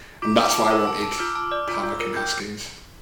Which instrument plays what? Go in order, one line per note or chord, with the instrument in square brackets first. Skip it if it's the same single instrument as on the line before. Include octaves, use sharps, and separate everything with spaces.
[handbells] F4 [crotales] D6
[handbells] F4 [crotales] D6
[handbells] A5
[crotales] D6
[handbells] A#4 [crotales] E6
[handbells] A5
A5
[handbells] F4 [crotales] F6
[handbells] A5
D5
F4
F4
A#4
[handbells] G5 [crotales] G6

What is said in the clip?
And that's why I wanted Havoc and Haskins.